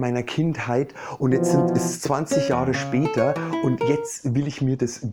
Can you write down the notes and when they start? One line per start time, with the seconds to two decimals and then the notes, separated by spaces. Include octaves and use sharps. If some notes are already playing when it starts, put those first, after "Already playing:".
1.30 B2 E3 F3
2.31 C#4
2.51 E2
2.74 C#3
3.05 A4
3.18 C#5
3.36 E3
3.53 E4
3.81 A#4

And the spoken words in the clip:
meiner Kindheit und jetzt sind es 20 Jahre später und jetzt will ich mir das